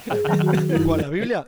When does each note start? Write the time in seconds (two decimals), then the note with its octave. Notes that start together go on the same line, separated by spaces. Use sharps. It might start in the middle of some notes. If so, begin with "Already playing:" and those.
0.11 G#4
0.27 D#3 F#3
0.43 F#4
0.69 E4
0.75 F#2 D#4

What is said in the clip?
¿Cuál, la Biblia?